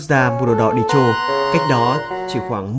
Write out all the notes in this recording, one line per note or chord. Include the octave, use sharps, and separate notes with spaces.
C#4
A4
B3 A#5 C6 F#6
C#3
A#2
F#3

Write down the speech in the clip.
gia Mùa Đỏ Đi Chô, cách đó chỉ khoảng